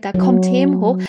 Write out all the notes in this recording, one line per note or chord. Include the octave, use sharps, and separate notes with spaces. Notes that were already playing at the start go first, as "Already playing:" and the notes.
F#3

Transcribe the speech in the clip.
da kommen Themen hoch,